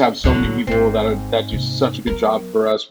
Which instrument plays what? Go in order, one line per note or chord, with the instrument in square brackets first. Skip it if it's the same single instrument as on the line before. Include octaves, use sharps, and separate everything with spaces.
[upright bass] D2 E3 [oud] A2 D3 F#3
[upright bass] A#3 D4
[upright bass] G#1 [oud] G#2 C4
[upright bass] C3 A#3
[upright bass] F#3 B3 [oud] A#4